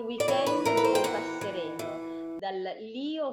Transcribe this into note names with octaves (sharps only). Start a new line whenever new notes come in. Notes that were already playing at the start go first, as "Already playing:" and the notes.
Already playing: B4
D5
E3 C#5
B4
E3 A#4
B4
C5
G5
E3 F#5
E3
E3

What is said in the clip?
weekend dove passeremo. Dall'io